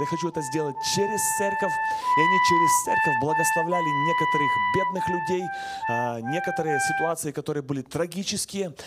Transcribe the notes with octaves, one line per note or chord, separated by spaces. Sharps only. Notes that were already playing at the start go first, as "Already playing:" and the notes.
Already playing: B5
A5
A5
B5
A5
A5
B5
A5
G5
A5
G5
G5